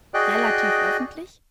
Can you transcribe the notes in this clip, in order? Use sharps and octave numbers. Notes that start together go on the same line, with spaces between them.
F#4 G#4 D5 D#5 G5 F#6